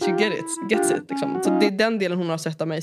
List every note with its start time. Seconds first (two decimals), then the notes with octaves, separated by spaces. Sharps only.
0.01 D#4 F4 G4
0.20 E4
0.38 E4
0.55 E4
0.73 D4 F4 G4
1.10 C#4
1.35 F#4
1.45 C#4 D#4 F4